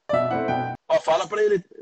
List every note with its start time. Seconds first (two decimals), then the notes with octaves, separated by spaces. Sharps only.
0.09 D5
0.13 B2 E5
0.31 A3 C4 E4 F#5
0.48 B2 G5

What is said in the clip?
Ó, fala pra ele,